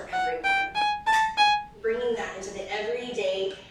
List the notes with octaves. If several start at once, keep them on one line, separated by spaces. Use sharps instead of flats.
F#5
G5
G#5
A5
G#5